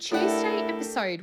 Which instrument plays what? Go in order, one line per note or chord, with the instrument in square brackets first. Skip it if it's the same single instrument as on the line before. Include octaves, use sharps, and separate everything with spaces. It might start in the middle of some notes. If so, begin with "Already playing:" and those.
[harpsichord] A2 F#5 [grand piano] A3 D4 G4 [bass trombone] E4 [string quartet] A4 A#4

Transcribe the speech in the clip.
Tuesday episode,